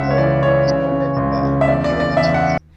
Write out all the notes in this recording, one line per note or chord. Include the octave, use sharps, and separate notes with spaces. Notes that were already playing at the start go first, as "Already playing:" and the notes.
Already playing: C#2 C#3 E5 F#5
C#5
E3 D5
E3 C#5
C#3
C#3
C#2
C#3
E5
E2 D5
D5
C#3
D5
E2 E5
F#5